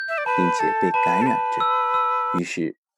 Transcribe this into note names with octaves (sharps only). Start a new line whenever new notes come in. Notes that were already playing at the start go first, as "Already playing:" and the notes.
Already playing: G6
E5
D5
B4 A5
A4 A5
B4 A5
A4
B4 A5
E6
E6